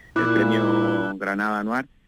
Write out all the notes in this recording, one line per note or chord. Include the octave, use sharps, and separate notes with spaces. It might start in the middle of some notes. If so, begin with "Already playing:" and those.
A#2 E4 D6 F#6